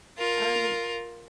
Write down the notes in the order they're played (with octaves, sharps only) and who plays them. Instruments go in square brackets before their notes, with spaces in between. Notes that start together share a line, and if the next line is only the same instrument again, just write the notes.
[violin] F4 A#4